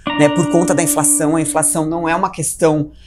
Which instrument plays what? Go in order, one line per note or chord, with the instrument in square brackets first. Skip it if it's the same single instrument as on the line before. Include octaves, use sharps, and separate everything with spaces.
[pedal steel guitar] D4 A#5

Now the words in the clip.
né? Por conta da inflação. A inflação não é uma questão